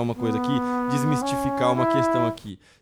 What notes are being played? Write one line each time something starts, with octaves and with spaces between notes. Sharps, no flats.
B3
C#4
E4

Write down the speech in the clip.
uma coisa aqui, desmistificar uma questão aqui.